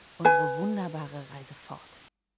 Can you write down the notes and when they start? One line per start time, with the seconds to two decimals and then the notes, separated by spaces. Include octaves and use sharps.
0.25 B4 G#5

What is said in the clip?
unsere wunderbare Reise fort.